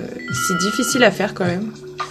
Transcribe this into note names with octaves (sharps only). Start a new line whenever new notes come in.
B6
F6
E6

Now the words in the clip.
c'est difficile à faire quand même.